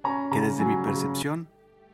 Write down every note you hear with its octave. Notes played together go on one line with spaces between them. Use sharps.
C#4 A#5
C#3 A#5
F#3 G#5
C#3